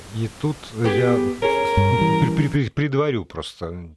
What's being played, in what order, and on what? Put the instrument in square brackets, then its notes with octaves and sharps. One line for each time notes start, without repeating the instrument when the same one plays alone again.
[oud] B3 G4 G#4
[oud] C#4 G#4 [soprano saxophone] A#4
[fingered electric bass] G2
E3 G3